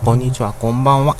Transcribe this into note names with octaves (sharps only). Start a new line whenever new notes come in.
A2
B2
C3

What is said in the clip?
こんにちは、こんばんは。